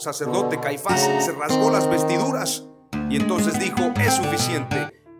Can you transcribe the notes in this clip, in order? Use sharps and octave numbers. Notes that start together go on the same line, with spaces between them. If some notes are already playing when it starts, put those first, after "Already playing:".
B2 D3
C#3 A3 D4 F#4 A#5
D#3 C4
D2
G#3
G#3
B3
B3
G#2
C4
D3
B2
D3